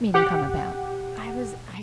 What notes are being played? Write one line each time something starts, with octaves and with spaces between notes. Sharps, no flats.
G4 F#5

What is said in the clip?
meeting come about? I was I